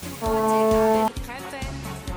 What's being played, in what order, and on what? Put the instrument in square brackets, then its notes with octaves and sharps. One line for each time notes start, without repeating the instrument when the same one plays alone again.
[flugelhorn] A3